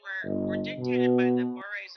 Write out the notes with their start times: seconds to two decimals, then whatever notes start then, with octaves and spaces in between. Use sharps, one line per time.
0.24 G1 D#5
0.77 B2